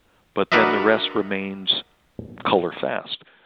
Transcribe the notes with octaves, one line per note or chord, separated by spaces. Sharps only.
D4 F#4 A#4 B4 D#5 E5